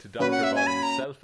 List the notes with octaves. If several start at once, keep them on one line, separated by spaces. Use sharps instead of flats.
A#2 A#3 C#4 F#4 B4
F#5
E5
G#5
B5
A#5